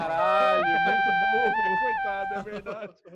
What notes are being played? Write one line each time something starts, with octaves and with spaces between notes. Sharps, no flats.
D#5
G5
A5
G5